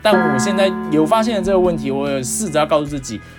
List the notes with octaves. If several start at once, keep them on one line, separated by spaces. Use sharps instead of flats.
A3 F#4 F#5 A#5 F6 G#6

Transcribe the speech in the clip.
但我现在有发现了这个问题，我有试着要告诉自己